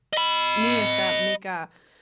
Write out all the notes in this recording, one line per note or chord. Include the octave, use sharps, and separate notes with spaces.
D#5 B5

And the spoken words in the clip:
Niin, että mikä,